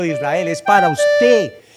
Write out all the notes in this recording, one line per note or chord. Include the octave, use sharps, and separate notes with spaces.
D5
G5
D5